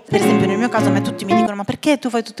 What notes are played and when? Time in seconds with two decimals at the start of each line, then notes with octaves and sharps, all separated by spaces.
0.14 G4
0.21 A#2 F3 G#3 C#4 F#4
0.76 A#2 F3 G#3 C#4
1.30 A3 F4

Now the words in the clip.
Per esempio nel mio caso a me tutti mi dicono ma perché tu fai tutte